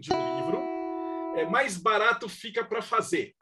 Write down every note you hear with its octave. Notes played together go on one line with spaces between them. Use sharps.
E4 F#4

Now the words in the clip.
de um livro, é, mais barato fica para fazer.